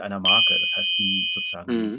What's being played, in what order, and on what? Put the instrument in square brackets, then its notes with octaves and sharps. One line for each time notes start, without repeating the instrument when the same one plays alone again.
[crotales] D#7 F#7 G7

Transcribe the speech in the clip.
einer Marke. Das heißt, die sozusagen mhm.